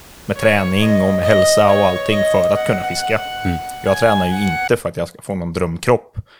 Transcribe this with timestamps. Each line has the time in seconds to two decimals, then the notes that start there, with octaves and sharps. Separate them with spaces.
0.35 C#5
0.79 D#5
1.23 D#5
1.67 C#5
2.11 D#5
2.55 F#5
2.99 F#5
3.87 G#5
4.31 F#5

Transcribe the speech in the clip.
med träning och med hälsa och allting för att kunna fiska. Mm. Jag tränar ju inte för att jag ska få någon drömkropp.